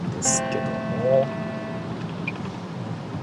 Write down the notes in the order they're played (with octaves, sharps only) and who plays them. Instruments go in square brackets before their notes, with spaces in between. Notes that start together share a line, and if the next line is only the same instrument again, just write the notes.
[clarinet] A3 [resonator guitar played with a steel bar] C4